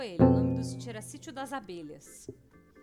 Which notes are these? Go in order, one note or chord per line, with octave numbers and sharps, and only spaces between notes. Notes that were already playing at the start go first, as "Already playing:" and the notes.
F2 B2 C4 A4